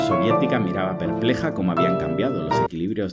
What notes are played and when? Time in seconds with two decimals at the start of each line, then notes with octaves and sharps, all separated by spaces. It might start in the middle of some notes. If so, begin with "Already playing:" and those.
Already playing: D3 A3 E4 F4 E5 F5
0.11 C#5 C#6
0.30 D3 F3 A3 D5 D6
1.04 A2 F3 A3
1.77 C#3 G3 A#3 E5 E6
2.51 A#2 G3 A#4 A#5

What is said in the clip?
Soviética miraba perpleja cómo habían cambiado los equilibrios